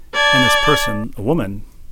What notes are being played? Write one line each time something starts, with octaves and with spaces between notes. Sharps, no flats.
D5 A5 G#6